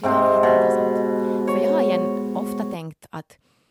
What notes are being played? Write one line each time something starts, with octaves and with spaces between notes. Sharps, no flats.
G#2 C3 C4
B2
C#5